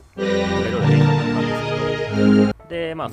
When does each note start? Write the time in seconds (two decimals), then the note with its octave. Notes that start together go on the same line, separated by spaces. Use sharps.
0.15 F2 G3 G4 B4 A#6
0.77 A#2 D3 A#4 A5
1.34 G#4 A#4 D#5
2.05 G#2 G#3 C4 F6